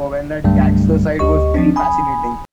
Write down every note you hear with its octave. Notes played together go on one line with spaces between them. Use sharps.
C2 G2 D3 F#3 G3 A3
D2 G4 D#5 C#6
F3 C4 D4
G#5 B5 D#6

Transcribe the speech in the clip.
hop and that gangster side was very fascinating